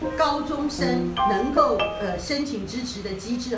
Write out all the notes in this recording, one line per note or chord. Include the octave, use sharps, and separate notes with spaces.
D#4 C5
F3
G5 C6 D6 G7
D5
D#5 G#5 D6 E7 G7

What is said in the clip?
高中生能够呃申请支持的机制。